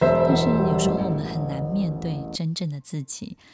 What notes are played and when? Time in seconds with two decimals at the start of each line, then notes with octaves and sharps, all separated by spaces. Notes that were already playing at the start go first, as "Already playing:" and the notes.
0.01 E1 C5 E5
0.30 E2
0.58 G3
0.85 A1